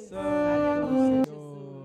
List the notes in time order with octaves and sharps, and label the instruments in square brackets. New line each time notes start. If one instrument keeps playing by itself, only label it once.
[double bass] D4
C4